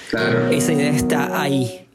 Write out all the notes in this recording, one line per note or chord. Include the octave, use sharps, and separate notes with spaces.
D2 B2 D#3 F#3